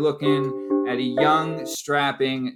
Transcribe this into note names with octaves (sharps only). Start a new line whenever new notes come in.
D4 G4 C5
D4 G4 C5
E4 A4 C5 E5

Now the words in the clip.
looking at a young, strapping